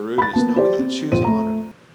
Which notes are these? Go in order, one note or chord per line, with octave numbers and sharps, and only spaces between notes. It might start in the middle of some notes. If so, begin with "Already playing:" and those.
B5 A6
A#3 B3 A5
G4 C5 D5
C4
A#1 F2 C5 D#7
A3 A#5